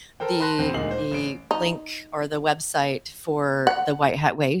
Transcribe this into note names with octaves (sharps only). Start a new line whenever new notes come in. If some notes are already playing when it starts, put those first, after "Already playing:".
A4 A#4 C5 G5
A5 B5 C6 F#6 A#6
E2 C4 C5
D2 A#2 G#3 D#4 C7 F#7
C5
A1 D7
D#4
F#5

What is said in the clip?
the the link or the website for the White Hat Way.